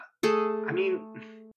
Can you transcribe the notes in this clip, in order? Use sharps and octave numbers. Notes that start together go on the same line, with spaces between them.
A3 G#4 A4